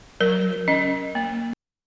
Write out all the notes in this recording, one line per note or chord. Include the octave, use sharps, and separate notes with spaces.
F#3 A#4
C#4 D#5
A#3